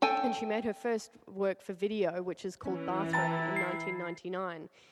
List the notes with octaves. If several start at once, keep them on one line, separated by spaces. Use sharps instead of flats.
A4 G5 G#5
E3 C#4
E4 G5 A5 A#5 A6
C7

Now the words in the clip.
and she made her first work for video, which is called Bathroom, in 1999.